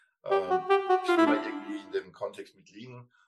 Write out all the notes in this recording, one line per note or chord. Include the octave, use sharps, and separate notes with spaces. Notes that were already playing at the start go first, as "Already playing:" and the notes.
G4
F#4
G4
F#4
F4
E4
D4